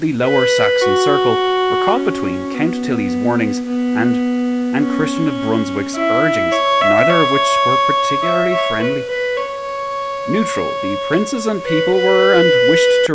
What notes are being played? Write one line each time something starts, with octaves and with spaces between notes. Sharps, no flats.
B4
F#4
C#4
B3
B3
C#4
E4
C#5
E5
C#5
E5
C#5
B4
B4
C#5
B4
B4